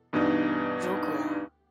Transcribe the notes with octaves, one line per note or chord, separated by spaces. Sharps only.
G2 B2 E3 D4 D#4